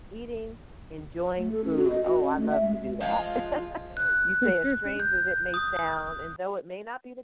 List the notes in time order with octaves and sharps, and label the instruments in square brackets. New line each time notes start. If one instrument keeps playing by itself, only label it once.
[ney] A3
A4
C#4
F#4
D#5
F#4
C#4
A3
E5
G#3
[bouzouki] F3 G#3 F4 F5
[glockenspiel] F#6
G6
D#6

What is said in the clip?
Eating, enjoying food. Oh, I love to do that. you say, as strange as it may sound, and though it may not be the